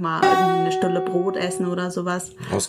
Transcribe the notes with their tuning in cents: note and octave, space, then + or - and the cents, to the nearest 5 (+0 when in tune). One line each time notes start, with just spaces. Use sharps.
F#4 +25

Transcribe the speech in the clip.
mal irgendwie eine Stulle Brot essen oder sowas. Aus